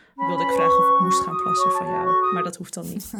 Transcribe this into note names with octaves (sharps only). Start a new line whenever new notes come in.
C#4 B5
B5
B4
C#6
C#4
F#4
F#4 D#6
D#6
C#5 C#6
A5
F#4 A5
C#6
A4
D#6